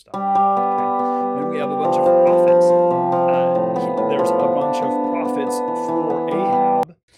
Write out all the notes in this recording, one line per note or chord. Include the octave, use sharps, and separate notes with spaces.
G3
G3
B3
B3
B3
G3
G3
G3
F3
F3
F3
F3
F3
C3
F3
F3
A2
B3
A2
F3
B3
D4
B3
B3
B3
B3
E3
E3
B3
G3
B3